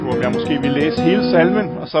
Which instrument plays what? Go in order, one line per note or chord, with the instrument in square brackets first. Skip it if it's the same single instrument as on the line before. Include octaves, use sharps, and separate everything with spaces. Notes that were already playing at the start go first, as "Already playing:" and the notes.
Already playing: [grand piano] A#1 G#2 D#3 F#3
[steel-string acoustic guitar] A#3
G#3
A#3
B3
B3
A#3
B3
[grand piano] E2 D#3 F#3 A#3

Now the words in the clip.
på, om jeg måske ville læse hele salmen, og så